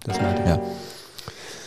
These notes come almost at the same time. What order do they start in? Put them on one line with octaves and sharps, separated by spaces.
F#2 A#3 G3 A#2 C#3